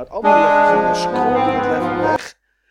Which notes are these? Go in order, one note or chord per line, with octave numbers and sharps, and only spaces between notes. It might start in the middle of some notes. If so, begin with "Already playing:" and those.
G#3 D4
F3
G#2 B3
C4
G#2 B3
F3
D#4